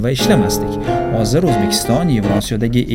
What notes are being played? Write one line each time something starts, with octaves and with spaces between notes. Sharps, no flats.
G#2 D3 D4 G#4
E2 C3 F4
G#3 A3 B3 C#4 F4
G4
F2 D#3 E3 D4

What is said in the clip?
va ishlamasdik hozir o'zbekiston yevrosiyodagi